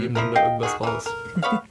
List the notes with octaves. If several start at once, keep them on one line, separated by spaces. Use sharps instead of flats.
F3 E4 A#4
D#5 F5 G5
D#3 F#4 G#4
E3 A#4
A#4
B3 B4 C#5 F5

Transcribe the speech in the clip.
geben dann da irgendwas raus.